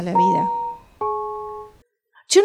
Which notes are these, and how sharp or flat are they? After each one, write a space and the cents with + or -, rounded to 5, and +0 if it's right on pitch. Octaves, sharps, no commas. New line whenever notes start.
B4 -30 A#5 +0
G#4 +20 G#5 +40 C#6 -15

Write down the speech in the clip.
la vida. Yo